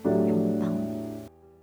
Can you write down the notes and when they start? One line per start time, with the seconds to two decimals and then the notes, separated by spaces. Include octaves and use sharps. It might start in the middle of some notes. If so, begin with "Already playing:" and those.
0.04 A2 F#3 A3 D4 G4